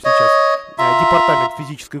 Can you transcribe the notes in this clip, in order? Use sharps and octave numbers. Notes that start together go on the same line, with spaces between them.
C#5 D#5
F4 E5 A#5